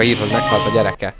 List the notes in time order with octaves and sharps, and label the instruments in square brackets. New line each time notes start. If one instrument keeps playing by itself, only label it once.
[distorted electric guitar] F2 C#3
[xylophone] D#5 G#5 D#6
A4 C6 A#6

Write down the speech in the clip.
hírt, hogy meghalt a gyereke.